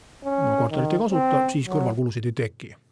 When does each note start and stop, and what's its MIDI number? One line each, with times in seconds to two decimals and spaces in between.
0.24 0.65 61
0.71 0.99 51
1.12 1.51 60
1.67 1.89 54